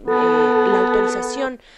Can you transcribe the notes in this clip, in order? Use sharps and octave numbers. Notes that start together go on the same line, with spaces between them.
B3 A4